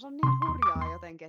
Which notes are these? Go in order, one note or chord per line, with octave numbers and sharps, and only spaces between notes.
C3 C6
C6
E2
D6
E2
C6